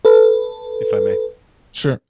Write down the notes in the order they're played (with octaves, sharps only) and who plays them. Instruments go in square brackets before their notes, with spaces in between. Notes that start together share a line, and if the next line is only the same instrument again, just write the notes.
[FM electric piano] A4 B4